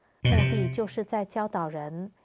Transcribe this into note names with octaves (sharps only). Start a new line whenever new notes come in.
B2
F2
C3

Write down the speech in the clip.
目的就是在教导人。